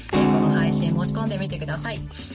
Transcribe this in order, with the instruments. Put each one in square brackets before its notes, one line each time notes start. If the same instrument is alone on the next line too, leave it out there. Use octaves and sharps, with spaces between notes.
[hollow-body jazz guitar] D3 G#3 C4 D4 F#4 G#4